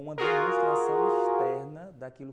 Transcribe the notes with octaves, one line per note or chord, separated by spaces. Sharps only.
F4 F#4 G#4 A#4